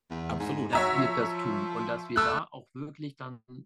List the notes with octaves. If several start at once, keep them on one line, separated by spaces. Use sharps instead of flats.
E2
G#2
F#3 C#5 E5 A#5
F3
A3 E6 F#6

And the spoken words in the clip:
Absolut. Dass wir das tun und dass wir da auch wirklich dann